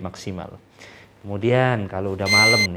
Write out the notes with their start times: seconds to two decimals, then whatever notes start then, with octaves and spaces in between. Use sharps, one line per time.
2.28 C7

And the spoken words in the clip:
maksimal. Kemudian kalau udah malam